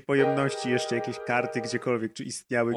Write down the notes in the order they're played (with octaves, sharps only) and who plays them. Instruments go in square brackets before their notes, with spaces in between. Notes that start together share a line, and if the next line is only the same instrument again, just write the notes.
[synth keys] G4 G#4 A#4 B4 D#5 G5